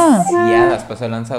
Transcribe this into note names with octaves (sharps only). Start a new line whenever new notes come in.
F5
G5
F4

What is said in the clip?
demasiadas paso de lanza.